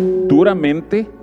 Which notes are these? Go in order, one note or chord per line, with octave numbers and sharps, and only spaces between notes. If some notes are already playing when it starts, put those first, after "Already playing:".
Already playing: F#3